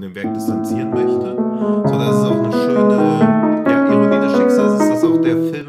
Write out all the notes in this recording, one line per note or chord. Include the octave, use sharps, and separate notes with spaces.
A2
A2
A2
B2
B2
A3
G#3
C#3
G#3
E4
B3
G#3
D#3
A3
D#4
C#4
G#3
C#4
B3
G#3
D#4
E3
E3